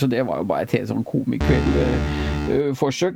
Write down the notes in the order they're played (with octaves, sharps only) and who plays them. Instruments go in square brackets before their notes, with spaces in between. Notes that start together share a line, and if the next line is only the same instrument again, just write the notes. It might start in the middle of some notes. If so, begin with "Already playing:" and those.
[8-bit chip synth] D2